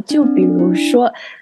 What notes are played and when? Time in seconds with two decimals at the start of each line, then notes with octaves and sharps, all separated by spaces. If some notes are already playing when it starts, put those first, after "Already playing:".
0.10 D4
0.22 C4
0.26 D4
0.43 D4
0.59 E4
0.75 D4